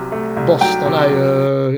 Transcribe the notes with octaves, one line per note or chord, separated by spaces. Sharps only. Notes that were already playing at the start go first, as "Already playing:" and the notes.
Already playing: C2 C3 F#3
A3
C2
F#3 G5 A#5
C3
F#3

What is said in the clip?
Boston är ju